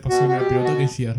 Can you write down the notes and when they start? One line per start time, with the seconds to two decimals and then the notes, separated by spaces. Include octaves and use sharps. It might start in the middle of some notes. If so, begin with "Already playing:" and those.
0.09 B2 F#4
0.28 B2 F#4
0.37 G4
0.51 B2
0.64 F#4
0.71 B2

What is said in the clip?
pasándome la pelota que en J.R.